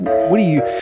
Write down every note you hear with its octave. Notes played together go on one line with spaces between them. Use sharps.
E4 A4 C#5 F5
F#4 A#4 D5 F5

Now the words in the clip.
what do you